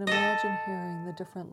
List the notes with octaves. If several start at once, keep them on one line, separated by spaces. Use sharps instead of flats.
A4 D#5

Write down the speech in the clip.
imagine hearing the different